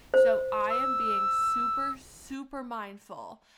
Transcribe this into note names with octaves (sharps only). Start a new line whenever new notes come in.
C5
E6